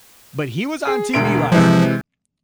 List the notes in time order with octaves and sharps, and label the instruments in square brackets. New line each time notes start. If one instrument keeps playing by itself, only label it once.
[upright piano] G#4
E1 D2 D7
[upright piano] C3 E3 G#3 [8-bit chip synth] F3